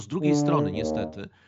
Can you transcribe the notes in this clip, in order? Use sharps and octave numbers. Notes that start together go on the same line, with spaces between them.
D3
D#2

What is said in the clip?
z drugiej strony, niestety,